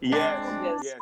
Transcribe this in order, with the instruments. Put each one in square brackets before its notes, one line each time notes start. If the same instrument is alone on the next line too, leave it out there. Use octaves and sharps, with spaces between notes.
[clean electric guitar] G#3 C4 [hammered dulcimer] D4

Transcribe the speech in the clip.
Yes, oh, yes, yes.